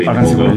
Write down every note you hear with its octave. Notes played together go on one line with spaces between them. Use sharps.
E2 C#3 B3